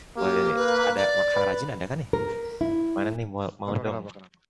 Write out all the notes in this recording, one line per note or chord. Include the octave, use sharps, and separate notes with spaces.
A#3 G4
B4
D5
B4
A#4
E4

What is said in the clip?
Boleh nih. Ada Kang Rajin ada kan nih? Mana nih mau mau Kenapa, dong kenapa, kenapa?